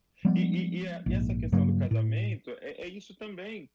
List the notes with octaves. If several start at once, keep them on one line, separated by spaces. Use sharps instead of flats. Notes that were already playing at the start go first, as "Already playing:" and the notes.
F3 G3 G#3 B3
A#1 G#2
G2 C#3 F#3 A#3
A2